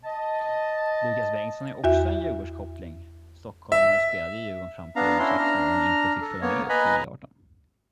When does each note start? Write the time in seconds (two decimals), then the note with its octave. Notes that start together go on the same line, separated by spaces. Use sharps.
0.04 D#5 A5
1.84 E2 F#4 E5
3.72 E5
4.96 B3 D4 F5 A#5
5.19 C#4 D4 E4 C6
5.37 D4 A#5 F6
6.21 A4
6.41 A#3 B3 C#5
6.69 B4 D#5 G#5 A#5 B5